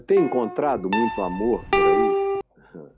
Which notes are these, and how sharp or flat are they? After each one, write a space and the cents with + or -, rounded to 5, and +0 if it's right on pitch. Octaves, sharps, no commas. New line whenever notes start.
F#4 -45
A5 +20
G4 +10